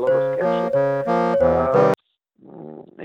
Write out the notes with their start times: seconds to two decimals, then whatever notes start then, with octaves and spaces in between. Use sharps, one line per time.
0.07 C#3 C5
0.40 F3 A#3 C#5
0.73 C#3 C#5
1.07 F3 A#3
1.34 C#5
1.40 E2 C5
1.73 C3 D#3 G3 B4